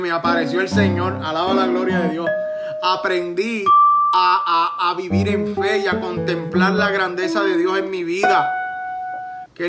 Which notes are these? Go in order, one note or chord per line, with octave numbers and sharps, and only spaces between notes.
B3 C#4
G2 C3
B3 C#4 D#4 A4
F3 F#3
D#5
D6
G2
G#3
G4
A3
E3
F#3
D5
E4
F#5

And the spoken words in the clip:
me apareció el Señor, alaba la gloria de Dios. Aprendí a, vivir en fe y a contemplar la grandeza de Dios en mi vida. Qué